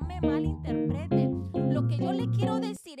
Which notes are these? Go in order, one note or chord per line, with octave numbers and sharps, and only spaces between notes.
D#2
D#3 A#3 D#4
D#2
D#3 A#3 D#4
F#2
C#3 G#3 C4 F4
F#2
C#3 G#3 C4 F4
A#2
F#3 C4 F#4
A#2
F#3 C4 F#4